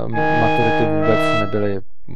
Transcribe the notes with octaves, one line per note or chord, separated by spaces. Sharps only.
D#3 G#5
D#3
E5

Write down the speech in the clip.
maturity vůbec nebyly,